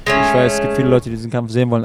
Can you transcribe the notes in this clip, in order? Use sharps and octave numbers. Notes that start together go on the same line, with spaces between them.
G#3 A3 C#4